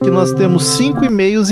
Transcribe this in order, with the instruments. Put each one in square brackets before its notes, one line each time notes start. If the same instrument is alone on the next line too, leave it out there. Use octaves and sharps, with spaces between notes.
[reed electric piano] C3 C4 [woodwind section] G4
[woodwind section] D3
D3
A#3